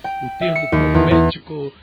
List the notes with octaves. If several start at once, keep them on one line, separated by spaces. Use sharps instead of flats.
G5
E5
C#7
D#2
E2
E2